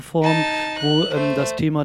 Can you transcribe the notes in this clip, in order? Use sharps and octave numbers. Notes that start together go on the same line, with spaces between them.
D#4 A5
F#6
A3 C5